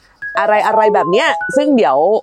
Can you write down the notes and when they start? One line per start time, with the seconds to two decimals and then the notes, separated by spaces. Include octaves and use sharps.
0.22 G#6
0.35 E5
0.55 G5
0.72 A5
0.85 G#4
1.00 C6
1.13 E5
1.28 G#5
1.41 F#6
1.53 C5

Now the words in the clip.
อะไรอะไรแบบเนี้ย ซึ่งเดี๋ยว